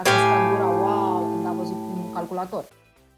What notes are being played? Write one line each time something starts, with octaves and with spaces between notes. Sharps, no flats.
A2 G4 F5 G#5